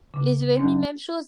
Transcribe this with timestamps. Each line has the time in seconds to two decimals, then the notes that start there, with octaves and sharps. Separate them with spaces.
0.14 C#3
0.57 F#3 C#4